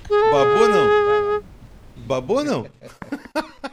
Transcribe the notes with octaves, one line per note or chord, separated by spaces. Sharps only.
G#4
A4
A4
G#4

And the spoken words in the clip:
Babou não? Vai lá. Babou não?